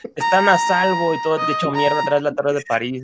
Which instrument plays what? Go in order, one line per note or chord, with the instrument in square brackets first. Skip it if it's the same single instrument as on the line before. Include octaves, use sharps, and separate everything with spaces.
[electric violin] A#5
D#5
A#5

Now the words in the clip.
Están a salvo y todo de hecho mierda atrás de la torre de París.